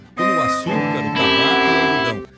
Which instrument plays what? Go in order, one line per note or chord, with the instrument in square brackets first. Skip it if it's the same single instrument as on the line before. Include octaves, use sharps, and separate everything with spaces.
[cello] C4 D#5 [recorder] D#6
[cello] A2 D3 [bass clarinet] E3 [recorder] A5
[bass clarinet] F#2 [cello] C4 G4 [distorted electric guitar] E4
[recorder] F#5